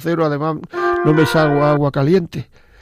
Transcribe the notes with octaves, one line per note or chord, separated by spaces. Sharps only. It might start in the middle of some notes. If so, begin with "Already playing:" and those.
F4 G4
A#4 B4